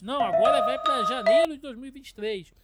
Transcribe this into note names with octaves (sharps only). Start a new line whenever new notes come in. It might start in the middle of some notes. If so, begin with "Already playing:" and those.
F5
E5
D#5 D#6
D#6
E5